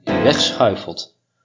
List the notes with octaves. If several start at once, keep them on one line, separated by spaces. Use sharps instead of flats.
F2 D3 G3 B3 E4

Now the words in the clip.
die wegschuifelt.